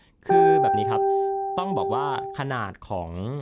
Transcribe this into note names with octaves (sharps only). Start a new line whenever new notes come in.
G4 G5